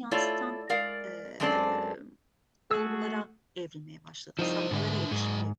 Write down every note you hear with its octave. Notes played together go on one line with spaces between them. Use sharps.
A3 E4 F4 A4 C#5 D5
G#3 A#4 D5 F5
F#2 G#3 C4 D4 A4 D5
A3 F#4 G#4 E6
F3 D#4 E4 G4 C5
G#2 D3 D4 B4 E5
G#2 F#3 G#4